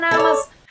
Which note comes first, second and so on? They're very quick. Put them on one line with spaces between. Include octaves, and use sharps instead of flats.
A4 E5 D5 C#5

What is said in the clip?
nada más,